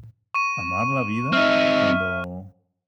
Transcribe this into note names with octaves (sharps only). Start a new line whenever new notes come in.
C#6 D#7
C4 D#4 E5 F6